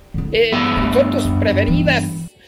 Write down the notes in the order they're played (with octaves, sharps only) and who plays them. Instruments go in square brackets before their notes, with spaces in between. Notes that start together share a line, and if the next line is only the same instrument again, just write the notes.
[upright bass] D3 E4
[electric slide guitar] G2 B3 E5
[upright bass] A3
F#2
E3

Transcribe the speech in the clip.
Eh, son tus preferidas,